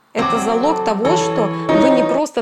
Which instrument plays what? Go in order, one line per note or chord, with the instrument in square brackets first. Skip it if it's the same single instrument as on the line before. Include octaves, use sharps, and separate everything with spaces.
[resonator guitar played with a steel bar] F#3 [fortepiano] C4 D6
[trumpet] A4
[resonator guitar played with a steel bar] E3 [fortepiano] A4 [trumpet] C#5
[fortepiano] E3 F3 [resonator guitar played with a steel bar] D#4